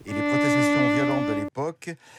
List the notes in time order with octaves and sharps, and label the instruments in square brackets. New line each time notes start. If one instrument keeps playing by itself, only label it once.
[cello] D4